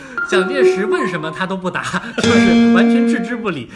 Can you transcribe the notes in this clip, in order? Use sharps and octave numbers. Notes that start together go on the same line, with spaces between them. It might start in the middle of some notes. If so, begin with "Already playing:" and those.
F6
F#4
F#4
C6
A#3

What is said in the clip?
蒋介石问什么他都不答， 就是完全置之不理。